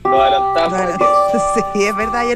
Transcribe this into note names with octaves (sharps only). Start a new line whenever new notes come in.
G4
D5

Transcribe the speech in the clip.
lo adelantamos ayer. Sí, es verdad, ya